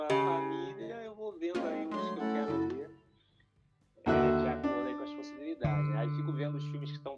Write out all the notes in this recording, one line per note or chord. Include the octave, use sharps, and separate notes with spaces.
C#3 G4 D#5
G#3 A#3 C4 C#4 F4
F#3 G#3 A3 D4 C6
A3 C#4 E4 A4 F#5
F#2 C#3 E4 F#4
D#2 D3 F#4 E5 E6 F#6
D4
D3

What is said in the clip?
a família, eu vou vendo aí os que eu quero ver é, de acordo com as possibilidades. Né? Aí fico vendo os filmes que estão